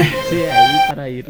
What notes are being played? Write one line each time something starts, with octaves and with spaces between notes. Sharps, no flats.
C5
G5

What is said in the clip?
Sí, ahí para ir.